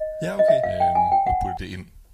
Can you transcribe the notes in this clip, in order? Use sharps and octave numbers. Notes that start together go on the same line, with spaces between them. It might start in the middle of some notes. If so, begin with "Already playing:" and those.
Already playing: D#5
D#5
E5
F5
G5
G#5
G5
F#5